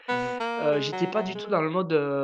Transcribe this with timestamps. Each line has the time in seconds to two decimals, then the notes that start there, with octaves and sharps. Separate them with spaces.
0.08 B3
0.40 A#3
0.71 G#3
0.92 F#3
1.14 F#3
1.35 G#3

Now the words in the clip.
Mmh j'étais pas du tout dans le mode,